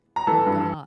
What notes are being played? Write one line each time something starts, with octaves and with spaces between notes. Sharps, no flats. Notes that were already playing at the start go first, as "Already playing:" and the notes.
A#5
E3 A4 A5
G2